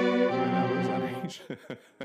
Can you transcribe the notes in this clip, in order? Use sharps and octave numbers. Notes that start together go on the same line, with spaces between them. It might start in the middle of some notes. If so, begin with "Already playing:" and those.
Already playing: G3 B3 F#4 B4 D5
B2 F#3 C4 G4